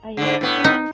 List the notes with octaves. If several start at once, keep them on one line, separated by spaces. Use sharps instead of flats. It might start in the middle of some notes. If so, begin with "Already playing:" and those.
G#2 D3
A2 B3
D#4